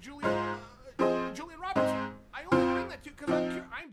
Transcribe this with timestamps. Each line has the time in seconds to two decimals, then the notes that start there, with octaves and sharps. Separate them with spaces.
0.23 G#2 G#3 F4 C5
0.99 F3 C4 G#4 C5 D#5
1.76 G#2 G#3 C4 D#4 C5
2.52 F2 F3 C4 F4 C5
3.27 F3 C4 D#4